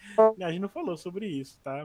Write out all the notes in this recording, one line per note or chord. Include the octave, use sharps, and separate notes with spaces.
A3